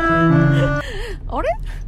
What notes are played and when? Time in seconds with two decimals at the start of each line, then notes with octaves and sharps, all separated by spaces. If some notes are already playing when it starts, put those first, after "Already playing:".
Already playing: E4
0.09 E3
0.30 C#3 D4